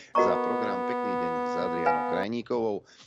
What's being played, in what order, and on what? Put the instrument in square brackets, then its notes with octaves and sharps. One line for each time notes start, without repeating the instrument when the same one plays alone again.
[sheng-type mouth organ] B3 [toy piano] F#4 A#4 D#5 A#5 C#6
[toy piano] B4 F5 G#5